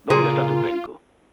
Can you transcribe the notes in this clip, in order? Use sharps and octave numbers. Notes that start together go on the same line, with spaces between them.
A#2 C#3 F4 G#4